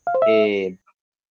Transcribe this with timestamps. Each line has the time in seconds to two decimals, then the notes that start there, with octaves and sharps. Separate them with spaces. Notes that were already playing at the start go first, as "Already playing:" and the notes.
0.07 F5
0.15 C5
0.22 E5